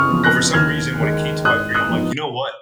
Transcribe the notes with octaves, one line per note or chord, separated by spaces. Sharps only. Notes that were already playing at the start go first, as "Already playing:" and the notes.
Already playing: C#3 C#6 D#6 F6
F3 B3
F#6 A#6
D#2 F6 G#6
D#3 G#3
G#2 D#6 F#6
D#6 F#6
F3 B3 D#4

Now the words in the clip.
but for some reason, when it came to Web three, I'm like, you know what?